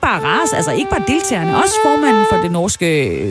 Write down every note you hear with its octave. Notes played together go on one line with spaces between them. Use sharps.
A4
G4
G4
A4
A4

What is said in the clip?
bare ras, altså ikke bare deltagerne, også formanden for det norske